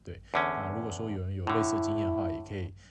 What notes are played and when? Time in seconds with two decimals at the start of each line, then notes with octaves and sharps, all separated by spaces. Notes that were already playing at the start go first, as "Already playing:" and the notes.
0.34 E2 D3 C#4
1.47 A2 D3 E4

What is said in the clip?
对，那如果说有人有类似经验的话，也可以